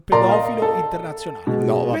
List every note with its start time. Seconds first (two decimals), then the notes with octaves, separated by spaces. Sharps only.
0.12 A#2 A#4 D5 A#5 C6
0.29 D#5 F5
0.62 A4
1.47 B2 G#3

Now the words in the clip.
pedofilo internazionale. No, vabbè,